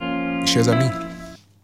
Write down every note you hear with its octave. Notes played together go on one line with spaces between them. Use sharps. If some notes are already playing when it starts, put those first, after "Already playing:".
Already playing: F3 A#3 C#4 F4
E4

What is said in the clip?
Chers amis,